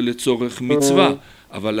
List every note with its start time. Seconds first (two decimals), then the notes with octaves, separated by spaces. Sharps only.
0.69 D3
0.80 C#3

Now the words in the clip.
לצורך מצווה. אבל